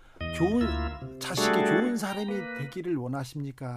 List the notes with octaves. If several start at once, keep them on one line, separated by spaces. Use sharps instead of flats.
E2 D#5
D2 A#3 E4 F4 E6
C3
G3 A3 D4 F#4 G#4 A4
G5 A#5
A#3 B4